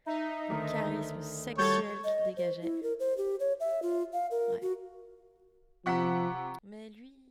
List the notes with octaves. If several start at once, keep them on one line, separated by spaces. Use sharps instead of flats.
D#4 E5
D2 D#3
G3 F#4 A4 C#5 G6 A6
D#5
C5
E4
A#4
C5
G4
C#5
E5
F4
F5
A#4
F#4
C3 F3 F#5 A#5 C#6 B6